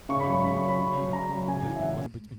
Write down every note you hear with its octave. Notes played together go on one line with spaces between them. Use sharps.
C#3 C#6
B5
F#3 C#6
C#3 B5
C#6
F#3
B5
C#3
F#3
C#3 A#5
F#3
C#3 G#5
E3
E5
C#3 F#5